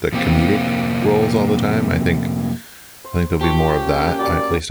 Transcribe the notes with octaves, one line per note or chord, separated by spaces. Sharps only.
F2 C3 A#3 C4 F4
C5
F3 G4 C#6
A#3 C#4
F#3 G3 D5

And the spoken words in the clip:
the comedic roles all the time. I think I think there'll be more of that. I, at least